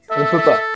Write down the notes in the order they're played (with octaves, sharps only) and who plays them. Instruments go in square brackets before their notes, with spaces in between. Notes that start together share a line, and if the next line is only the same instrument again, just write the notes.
[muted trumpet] A4 [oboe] E5
[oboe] E5